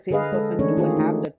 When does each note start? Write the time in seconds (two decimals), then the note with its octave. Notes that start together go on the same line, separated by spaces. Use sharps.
0.10 D3 G#4 B4 D#5 F5
0.32 G#3 A4
0.59 E3 A3 C#4 D4 G#4 C#5
0.77 D#3 A3 F4 G4 G#4
0.97 A3 D#4